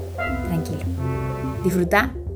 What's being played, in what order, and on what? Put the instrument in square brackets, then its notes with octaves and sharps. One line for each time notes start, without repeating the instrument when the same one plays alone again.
[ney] B3 [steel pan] E5 F5
[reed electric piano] C3 [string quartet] G3 A3 [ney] F#4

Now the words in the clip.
Tranquilo. Disfruta